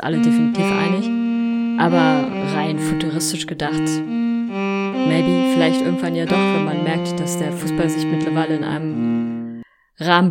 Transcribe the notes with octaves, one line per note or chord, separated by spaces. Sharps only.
A#3
G3
A#3
C4
G3
D#3
D#3
A#3
G3
C4
G3
F3
D#3
A#2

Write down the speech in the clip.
alle definitiv einig. Aber rein futuristisch gedacht, maybe, vielleicht irgendwann ja doch, wenn man merkt, dass der Fußball sich mittlerweile in einem Rahmen